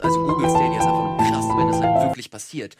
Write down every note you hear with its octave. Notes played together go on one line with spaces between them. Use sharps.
E3 B5
C6
E3 G5
A5
E3 G5
A2 A5
B5
E3 A5
G5
F5
C4 E5